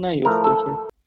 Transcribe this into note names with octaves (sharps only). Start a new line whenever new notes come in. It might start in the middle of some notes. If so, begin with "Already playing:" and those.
A2 F3 A3 A#4
A4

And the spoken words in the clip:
نیفته که.